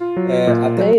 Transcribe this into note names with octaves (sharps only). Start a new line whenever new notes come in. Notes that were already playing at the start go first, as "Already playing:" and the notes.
Already playing: F4
F#3
A#2
F#3